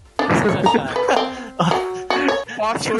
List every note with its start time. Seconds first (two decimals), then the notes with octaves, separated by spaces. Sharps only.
0.19 D4
0.49 C#5
0.66 A#5
0.96 B4
1.16 C4
1.71 F#3
2.10 F#4
2.28 C#5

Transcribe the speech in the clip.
O que vocês acharam? Posso eu?